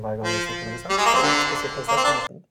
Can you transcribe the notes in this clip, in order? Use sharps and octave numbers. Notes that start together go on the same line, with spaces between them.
F3
G3
G#3
A#3
C4
D3
A#3
C4
D4